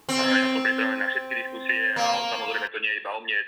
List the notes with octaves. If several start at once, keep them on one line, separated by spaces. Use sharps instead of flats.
C4
A#3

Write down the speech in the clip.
Ja som pripravený na všetky diskusie, ale samozrejme to nie je iba o mne, je